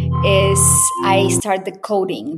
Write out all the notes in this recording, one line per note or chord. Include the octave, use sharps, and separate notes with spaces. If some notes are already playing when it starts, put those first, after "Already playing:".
Already playing: F2 C3 E3
C6
A#2 F3 C4 F4 A#5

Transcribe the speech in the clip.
is I start the coding.